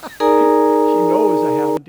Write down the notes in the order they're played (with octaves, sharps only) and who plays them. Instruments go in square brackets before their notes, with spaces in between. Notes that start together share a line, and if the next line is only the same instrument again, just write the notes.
[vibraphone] D#4 G#4 A#4 D5 G#5 A#5